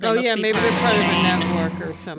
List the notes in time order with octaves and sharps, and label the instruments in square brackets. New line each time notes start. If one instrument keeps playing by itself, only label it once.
[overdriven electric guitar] F#2 E3 [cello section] F3 B3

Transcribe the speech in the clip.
They Oh must yeah, be maybe part they're of a part of a network or something.